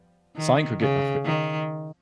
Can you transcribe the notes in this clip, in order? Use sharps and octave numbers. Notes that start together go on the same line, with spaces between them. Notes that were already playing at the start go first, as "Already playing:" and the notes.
D#3
C#3
D#3